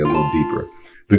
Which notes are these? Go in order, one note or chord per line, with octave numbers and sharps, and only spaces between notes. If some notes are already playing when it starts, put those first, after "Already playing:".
F4 G5 A5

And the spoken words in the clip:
a little deeper, the